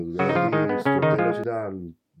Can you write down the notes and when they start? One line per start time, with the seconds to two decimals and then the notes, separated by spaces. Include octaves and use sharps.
0.19 C#3 F#3 F#4
0.29 D#4
0.35 F3 F4
0.52 D#3 G#3 D#4
0.69 B3
0.85 C#3 C#4
1.02 D#3 D#4
1.18 F3 G#3 F4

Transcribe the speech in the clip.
είδαμε το, ότι στο τέλος ήταν.